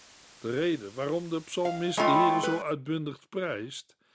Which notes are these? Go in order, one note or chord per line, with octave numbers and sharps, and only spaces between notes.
F5
G#3 A3 F4 C#5 G5 B5
B4